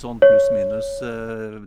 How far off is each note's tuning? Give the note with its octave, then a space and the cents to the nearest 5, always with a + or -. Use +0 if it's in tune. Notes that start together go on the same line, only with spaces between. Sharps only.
C#5 -5